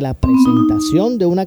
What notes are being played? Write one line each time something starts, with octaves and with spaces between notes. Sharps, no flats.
C4
B3
D#4
D#4